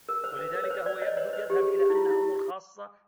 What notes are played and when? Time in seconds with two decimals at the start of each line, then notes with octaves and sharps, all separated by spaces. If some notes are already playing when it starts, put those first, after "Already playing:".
0.09 A#4
0.24 C5
0.39 B4
0.55 A#4
0.64 C#5
0.70 C5
0.86 C5 D5
1.02 C#5 D#5
1.17 B4 C#5
1.33 C5
1.50 G4
1.57 G#4
1.79 G4
1.90 E4
1.95 F4
2.11 E4